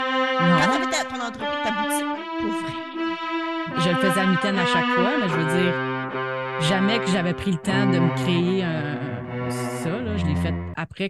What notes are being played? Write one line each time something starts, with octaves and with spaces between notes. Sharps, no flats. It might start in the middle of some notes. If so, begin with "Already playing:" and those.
Already playing: C4
D4
E4
E4
C4
B3
C3
C3
C3
B2
B2
F2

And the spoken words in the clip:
Non, Quand tu avais ton entreprise, ta boutique, pour vrai? je le faisais à mi-temps à chaque fois, mais je veux dire, jamais que j'avais pris le temps de me créer un, ça. Là, je l'ai fait après